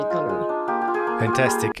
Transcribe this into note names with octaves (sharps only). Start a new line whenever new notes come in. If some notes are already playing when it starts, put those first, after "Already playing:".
Already playing: G#3 D#4
F4
G#3
D4
A#3 G4
G4
F4
G#4
A#3
G#4
F4
G4
G3 G#4